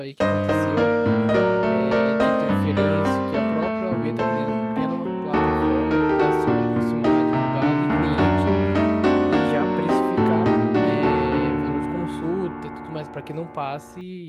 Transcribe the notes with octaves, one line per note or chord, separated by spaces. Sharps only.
G2 C5 D#5
D#3 C5 D#5
A#3 A#4 D5
A2
D#5
F#3 A#4 D5
A3
A3 A#4 D5
C4 C5 D#5
G2
G3 A#4 D5
C4
A3
A3
A#2
A3 A4 C5
A3
C4
F#3
D#2 F#4 A4
D#3
D#3 A#4
A4
G4
D#3 F#4 A4
A#2 D4 F#4
A#2
D#3 D#4 G4
C3
D3
D#2
F#2 D4 F#4
G3
A3 D#4
C4 D4 F#4
A#3 D4 F#4
F#3
C4 D#4 G4
A2 F#4 A4
A#2 D#4 G4
F#3 D4 F#4
D#2 F#4 A4
D3